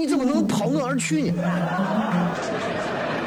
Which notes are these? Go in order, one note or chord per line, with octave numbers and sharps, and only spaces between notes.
D4
C4
B3
A3
G3
E3
E3
E3
F3
F3
E3
G3
A3
F3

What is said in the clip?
你怎么能抛我而去呢？